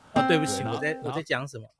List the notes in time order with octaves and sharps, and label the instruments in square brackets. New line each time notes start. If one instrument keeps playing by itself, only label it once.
[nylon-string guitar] C4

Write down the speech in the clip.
哦，对不起，我在我在讲什么？